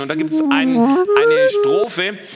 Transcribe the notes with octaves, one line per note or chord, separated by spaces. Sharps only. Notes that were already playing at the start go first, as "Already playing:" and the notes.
D#4
D#4
C#4
C4
A#3
C#4
F#4
G#4
A#4
C5
G#4